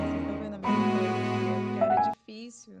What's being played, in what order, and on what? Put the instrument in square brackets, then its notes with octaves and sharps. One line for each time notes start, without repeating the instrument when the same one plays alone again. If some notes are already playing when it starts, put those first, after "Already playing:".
Already playing: [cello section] E2 D#3 G#3 C#4
[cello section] A2 G#3 B3 F#4 [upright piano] B5
[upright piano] E5
F#5
G#5